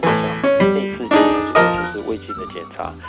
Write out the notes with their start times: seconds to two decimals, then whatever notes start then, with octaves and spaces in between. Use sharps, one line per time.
0.03 A2 E3
0.43 C#4
0.60 G3
1.11 D4 D#4 G#4
1.55 F3 A#4 D#5